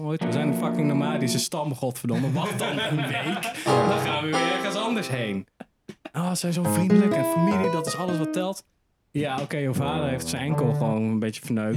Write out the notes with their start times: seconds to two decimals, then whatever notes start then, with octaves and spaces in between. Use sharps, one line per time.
0.21 F3 F#3 A3 A#3 D4 F#4
3.66 C2 G2 G4 G#4 A#4 C6
4.33 C4 E4 G4 A#4 B5
6.64 G#2
6.90 G#3
7.11 E4
7.51 F#2
7.64 B4
7.87 D#5
8.08 D#4
9.77 E2
10.48 D3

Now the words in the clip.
ooit. We zijn een fucking nomadische stam, godverdomme. Wacht dan een week, Ja. dan gaan we weer ergens anders heen. Oh, ze zijn zo vriendelijk en familie, dat is alles wat telt. Ja, oké, je vader heeft zijn enkel gewoon een beetje verneukt.